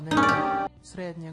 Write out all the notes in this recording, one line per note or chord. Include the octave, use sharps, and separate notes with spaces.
D#4
C#4
D5
G4